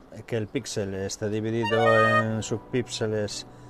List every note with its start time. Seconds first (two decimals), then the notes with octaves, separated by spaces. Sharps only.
1.64 A#5
1.71 D5
1.78 F#5
1.85 D#5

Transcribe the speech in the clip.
que el píxel esté dividido en subpíxeles